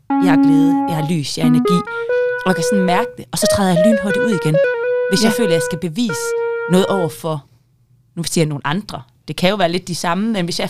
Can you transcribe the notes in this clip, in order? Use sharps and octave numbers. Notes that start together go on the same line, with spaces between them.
C#4
B3
G#4
A#4
B4
D#5
D#5
C#5
B4
A#4
C#5
B4
A#4
B4
A#4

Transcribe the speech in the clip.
jeg er glæde, jeg er lys, jeg er energi, og jeg kan sådan mærke det, og så træder jeg lynhurtigt ud igen. Hvis ja. jeg føler, at jeg skal bevise noget over for, nu siger jeg nogle andre, det kan jo være lidt de samme, men hvis jeg